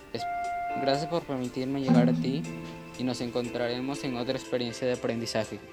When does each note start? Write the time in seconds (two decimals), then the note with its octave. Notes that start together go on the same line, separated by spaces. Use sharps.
0.19 F5
1.88 E3 A#3 B3